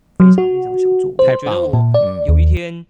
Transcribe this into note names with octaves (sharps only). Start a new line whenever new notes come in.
F#3
F#4
C5
A#2
D5
D#2